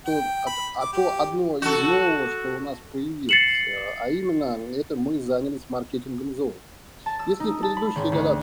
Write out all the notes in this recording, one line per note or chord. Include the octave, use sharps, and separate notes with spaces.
G5
B5
D6
G4
F#4 A4
A6 C7 C#7 E7 F#7
A5
E6
D#4
A5
B5
G#1
D2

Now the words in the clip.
то, а то одно из нового, что у нас появилось, а именно это мы занялись маркетингом золота. Если в предыдущие года, то